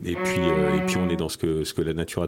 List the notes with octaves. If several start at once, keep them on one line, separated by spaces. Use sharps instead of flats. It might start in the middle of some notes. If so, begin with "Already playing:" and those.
F#3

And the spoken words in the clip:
Et puis, euh, et puis, on est dans ce que, ce que la nature a